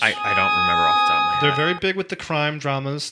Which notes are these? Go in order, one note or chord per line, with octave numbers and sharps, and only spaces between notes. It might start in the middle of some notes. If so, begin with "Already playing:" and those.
G#5 D#6